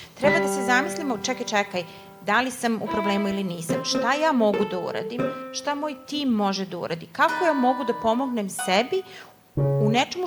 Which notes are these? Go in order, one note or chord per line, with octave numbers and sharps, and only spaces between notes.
G3 B6
E4
C4
C4
A4
C4
D#4 B4 D5
F#5 D#6
C#3